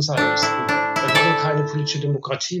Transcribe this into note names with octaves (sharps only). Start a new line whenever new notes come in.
A2 A3 D4
E4
D4
E4
E5
A4 D5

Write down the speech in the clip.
sein müssten. Dann haben wir keine politische Demokratie